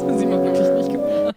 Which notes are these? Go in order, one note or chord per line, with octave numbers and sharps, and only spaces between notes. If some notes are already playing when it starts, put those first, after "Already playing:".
Already playing: C#3 F#3 B3
C#5
G#2 D5